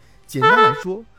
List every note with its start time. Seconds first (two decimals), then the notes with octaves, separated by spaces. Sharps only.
0.43 A4
0.50 B4
0.57 A4